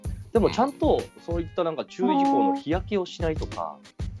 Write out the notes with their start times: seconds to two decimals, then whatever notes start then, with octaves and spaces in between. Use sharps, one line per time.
2.02 B3
2.08 D#4
2.13 C#4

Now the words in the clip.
でもちゃんとそういったなんか注意事項の日焼けをしないとか、